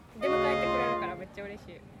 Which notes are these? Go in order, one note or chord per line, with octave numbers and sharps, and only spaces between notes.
D2 C#3 F#4 D#5 F5
F4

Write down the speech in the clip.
出迎えてくれるからめっちゃ嬉しい。